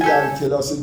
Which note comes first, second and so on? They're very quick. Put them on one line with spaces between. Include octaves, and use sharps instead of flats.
G#5 A4 G4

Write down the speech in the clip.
در کلاس